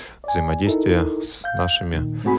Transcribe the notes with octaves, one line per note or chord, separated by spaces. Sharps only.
D5 G#5
D#4 E4 A4 A#4
F5 G6
D#2 A#2 D#3
G#2 A3 C4 F#4 G#4 B5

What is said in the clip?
взаимодействия с нашими,